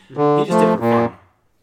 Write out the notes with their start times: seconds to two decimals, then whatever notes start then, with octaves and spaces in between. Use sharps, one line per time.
0.17 D3
0.49 F3 A3
0.80 A#2